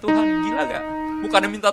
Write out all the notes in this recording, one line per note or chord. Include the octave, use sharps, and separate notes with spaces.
D#4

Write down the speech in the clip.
Tuhan. Gila gak? Bukannya minta